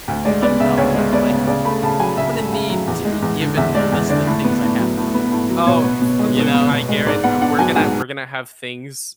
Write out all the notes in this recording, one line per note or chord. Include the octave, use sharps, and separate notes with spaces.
D2
G#3 D5
B3 D5
C#3 E5
D2 C#5
G#3
B3 D5
C#3
C#3 D5
A3 B5
C#3 A5
F#3 G#5
C#3 E5
A3
C#3
F#3
E2
G#3
E2
D3
E2 E5
G#3 D5
E2
D3 D5
A2
B3
A2
F#3
A2
B3
A2
F#3
B2 C#5
B3
B2
G#3
B2
B3
B2
G#3
G#2 D5
B3 F#5
D4 F#5
F#3 G#5
G#2 G#5